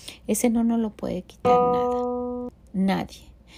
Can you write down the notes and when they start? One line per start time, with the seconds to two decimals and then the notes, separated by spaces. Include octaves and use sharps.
1.45 B3